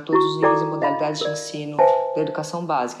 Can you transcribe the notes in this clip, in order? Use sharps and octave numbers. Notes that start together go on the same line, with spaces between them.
E4 F#4 C#6
E4 A4 D5 G5 A#5 D6
D#5 F5 B5
A#4 D5
B4 C5 E5 G#5 A5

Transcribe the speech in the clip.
todos os níveis e modalidades de ensino da educação básica.